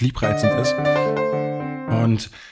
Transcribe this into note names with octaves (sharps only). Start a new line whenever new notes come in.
D3 D#5
D5
C4
D5
D3
D5
C5
A3
C5
D3
C4
D#3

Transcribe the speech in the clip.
liebreizend ist. Und